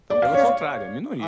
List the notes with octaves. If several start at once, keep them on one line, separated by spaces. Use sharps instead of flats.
D5
F5
C#5